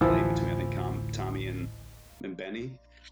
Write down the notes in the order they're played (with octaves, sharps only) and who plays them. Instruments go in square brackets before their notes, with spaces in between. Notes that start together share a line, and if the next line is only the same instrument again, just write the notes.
[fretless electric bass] A1 D2 [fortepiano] E3 F3 E4